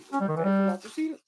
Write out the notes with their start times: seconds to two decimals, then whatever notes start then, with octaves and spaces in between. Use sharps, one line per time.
0.13 C#4
0.21 G3
0.28 D#3
0.36 E3
0.44 G3